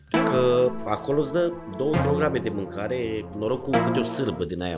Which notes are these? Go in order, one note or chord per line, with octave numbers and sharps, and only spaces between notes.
E3 A3 E4
F2 C#3 F3
A#2 F3 A#3 E4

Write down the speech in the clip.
Da. Că acolo îți dă 2 kg de mâncare, noroc cu câte o sârbă din aia